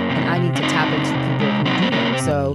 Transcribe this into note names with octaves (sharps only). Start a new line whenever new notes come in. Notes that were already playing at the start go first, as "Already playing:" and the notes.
Already playing: F#2 A#3 C#4
C3
C3
C#4
C#3 C4 D#4
C#3
C3
G#3
F#3 C4 D#4
C4
C3 A#3 C#4
C4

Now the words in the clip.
and I need to tap into people who do know. So,